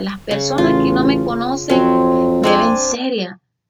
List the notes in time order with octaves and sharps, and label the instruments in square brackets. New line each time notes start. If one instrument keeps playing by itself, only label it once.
[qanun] C#3
[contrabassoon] A1 [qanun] F4
[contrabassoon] F2 [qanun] F#3 C4
[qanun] C4 D4 G#5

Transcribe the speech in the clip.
Las personas que no me conocen me ven seria.